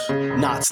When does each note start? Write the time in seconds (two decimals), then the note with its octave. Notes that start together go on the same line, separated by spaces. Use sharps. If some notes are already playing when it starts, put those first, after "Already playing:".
Already playing: D#5
0.09 C#3
0.30 E1